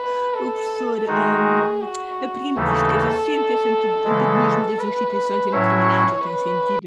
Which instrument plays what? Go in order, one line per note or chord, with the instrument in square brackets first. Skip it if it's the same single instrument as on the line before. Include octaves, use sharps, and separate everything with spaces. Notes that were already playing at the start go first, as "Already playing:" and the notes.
Already playing: [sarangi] B4
A4
[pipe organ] D#3 G#3 D#4 F#4 [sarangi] G#4
[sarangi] F#4
[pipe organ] D#2 C#3 E3 A3 D#4 [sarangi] A4
[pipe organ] C#3 E3 G#3
[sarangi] B4
[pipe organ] A2 F#3 C#4 E4 [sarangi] C#5
[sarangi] B4